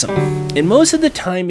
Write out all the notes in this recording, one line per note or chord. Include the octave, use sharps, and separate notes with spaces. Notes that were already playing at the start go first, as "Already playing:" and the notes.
G3
D3 F#3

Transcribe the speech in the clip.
them. And most of the time,